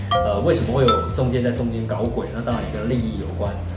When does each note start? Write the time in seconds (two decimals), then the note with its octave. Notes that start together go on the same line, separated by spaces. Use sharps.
0.11 C5 F5 D6
0.88 E6